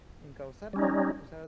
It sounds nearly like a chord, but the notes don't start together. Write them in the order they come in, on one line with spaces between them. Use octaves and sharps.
G3 C#4 D#4